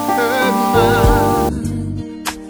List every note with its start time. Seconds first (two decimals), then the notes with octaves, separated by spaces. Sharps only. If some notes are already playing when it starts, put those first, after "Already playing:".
Already playing: A#3 D4
0.08 G4
0.41 G3
0.75 A#2
1.08 D4